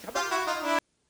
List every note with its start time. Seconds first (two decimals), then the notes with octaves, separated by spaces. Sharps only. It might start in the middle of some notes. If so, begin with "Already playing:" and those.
0.15 F4 G4
0.31 E4 F#4
0.47 D#4 F4
0.62 D4 E4